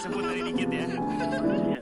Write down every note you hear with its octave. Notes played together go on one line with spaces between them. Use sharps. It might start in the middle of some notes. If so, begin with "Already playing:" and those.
Already playing: A5
E2
C3 F3 B3
D2 G#5
E5
C3 E3 G#3 B3 D5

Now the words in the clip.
Sebut tadi dikit ya. Oh iya iya.